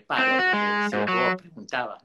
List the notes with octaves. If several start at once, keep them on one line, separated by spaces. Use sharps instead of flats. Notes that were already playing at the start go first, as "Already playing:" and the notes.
C4
F#4
G#3
G#2
F#3